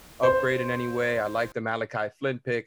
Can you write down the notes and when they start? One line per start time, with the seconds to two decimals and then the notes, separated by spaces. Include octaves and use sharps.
0.23 C5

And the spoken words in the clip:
upgrade in any way. I like the Malachi Flynn pick.